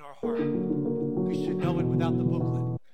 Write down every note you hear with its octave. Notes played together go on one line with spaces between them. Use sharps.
A#3
D3
F#3
D3
A#3
D3
F#3
D3
F#3
E2
B2
E2
F#3
E2
B2